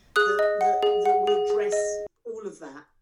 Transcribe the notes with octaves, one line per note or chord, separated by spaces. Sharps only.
G#4 D#6 F#6
D#5
F#5
G#4
F#5
G#4
G#4
D#5